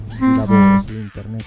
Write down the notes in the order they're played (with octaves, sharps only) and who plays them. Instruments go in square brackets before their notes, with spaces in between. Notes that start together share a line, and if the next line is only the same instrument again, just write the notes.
[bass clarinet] C4
G3